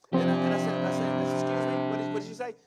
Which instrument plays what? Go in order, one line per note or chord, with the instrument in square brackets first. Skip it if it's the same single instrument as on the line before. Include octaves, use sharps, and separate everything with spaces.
[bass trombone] C3 [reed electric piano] F3 C4 [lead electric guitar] D4 G4